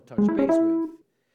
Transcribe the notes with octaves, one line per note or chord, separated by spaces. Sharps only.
G#3
E4
C#4
E4